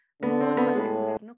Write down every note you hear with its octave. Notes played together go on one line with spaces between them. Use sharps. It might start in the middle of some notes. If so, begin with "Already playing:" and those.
D3 B3
C4
B3
A2 G#3